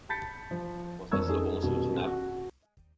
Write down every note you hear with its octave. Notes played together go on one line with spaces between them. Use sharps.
A5 B5 G6 A6 B6 C#7
F3
F2 F3 A#4 C#6 E6 G#6
C#4 D#4 G#4 A4
D#1 B2
F#4